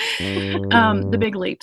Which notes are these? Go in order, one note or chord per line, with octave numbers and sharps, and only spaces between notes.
F2
G2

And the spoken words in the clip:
um, the big leap.